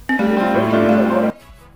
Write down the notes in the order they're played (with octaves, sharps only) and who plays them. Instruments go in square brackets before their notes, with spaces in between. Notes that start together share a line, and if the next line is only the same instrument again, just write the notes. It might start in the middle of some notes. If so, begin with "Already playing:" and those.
[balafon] C4
[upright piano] G3 [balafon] A3
[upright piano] C4 F4
A2
A3 D4 F4
[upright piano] G3 [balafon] A3
[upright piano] C4 G4 C5